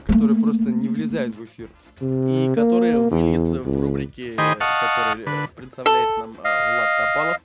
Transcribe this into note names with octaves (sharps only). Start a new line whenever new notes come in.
A3 A#3
C3
A#3
E2
C#2
D#3 G4 C5 D#5 G#5 B5
D#5 F5 F#5 A5 C#6
D3 B4
A4
D#5 F5